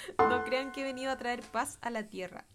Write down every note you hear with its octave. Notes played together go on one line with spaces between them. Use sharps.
A4 F#5 C6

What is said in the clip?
No crean que he venido a traer paz a la tierra.